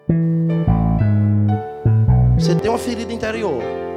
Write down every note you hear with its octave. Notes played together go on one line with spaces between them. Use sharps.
E3
A1
G#2
A2
B1
E3